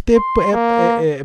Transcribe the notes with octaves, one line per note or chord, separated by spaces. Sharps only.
C6
A#3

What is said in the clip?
ter é, é, é,